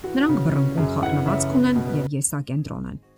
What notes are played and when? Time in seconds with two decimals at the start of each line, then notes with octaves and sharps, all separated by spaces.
0.04 E3 F#4
0.29 C#3
0.53 C#4
0.77 F#2 G#4
1.02 E3 F#5
1.26 C#3 E5
1.51 B3
1.76 B2
1.87 B4